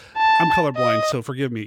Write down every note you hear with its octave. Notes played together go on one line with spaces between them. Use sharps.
A5
D#5